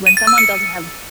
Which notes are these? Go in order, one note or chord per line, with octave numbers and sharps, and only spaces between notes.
D#7
A6
E6
C#7